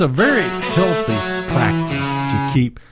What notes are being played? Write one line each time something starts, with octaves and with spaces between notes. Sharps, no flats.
A3
F#3
B3
A3
F#3
E3
C#3